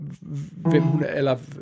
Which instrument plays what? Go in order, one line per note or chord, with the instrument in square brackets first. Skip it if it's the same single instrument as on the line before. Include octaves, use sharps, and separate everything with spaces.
[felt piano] E3